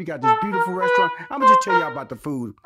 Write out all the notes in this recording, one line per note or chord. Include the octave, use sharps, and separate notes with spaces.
A4
A#4
B4
C5
A#4